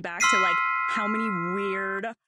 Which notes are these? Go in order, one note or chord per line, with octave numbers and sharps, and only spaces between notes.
C6 E6 F6 B6 C7 D#7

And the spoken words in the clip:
back to like how many weird